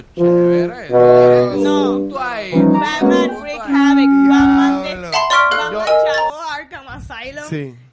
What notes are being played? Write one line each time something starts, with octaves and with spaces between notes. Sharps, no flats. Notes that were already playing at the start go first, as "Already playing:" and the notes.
F3
B2
G2
E3 F3 G3 C#4 D#4
A#5 D6
G#3 A#3 B3 C#4 F#4
G5
C#4
E5 F#5 A5 B5 C6 C7
D5 C6 C#6 F6 B6 D7
A4 F5 F#6
A#4 D#5 G#5 E6
A#5 A6